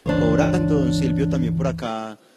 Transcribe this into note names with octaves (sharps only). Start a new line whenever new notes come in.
G1 C#2 E3 D4 C5 C#5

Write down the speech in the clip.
Cobrando, don Silvio también por acá,